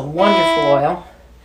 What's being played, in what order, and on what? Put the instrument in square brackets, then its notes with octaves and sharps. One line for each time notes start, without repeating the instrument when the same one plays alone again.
[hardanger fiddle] E4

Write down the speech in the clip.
wonderful oil.